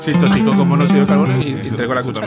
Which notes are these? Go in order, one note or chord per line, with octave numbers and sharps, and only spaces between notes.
F3
G3
A3
G3
F3
E3
F3
G3
G3
C3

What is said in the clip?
se intoxicó con monóxido de carbono y Eso, entregó la eso cuchara.